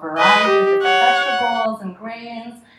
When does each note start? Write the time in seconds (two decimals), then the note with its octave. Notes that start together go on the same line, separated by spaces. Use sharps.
0.18 B4 D#5
0.47 G4
0.82 C#5 F#5
1.28 F#5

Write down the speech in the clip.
variety of different vegetables and grains.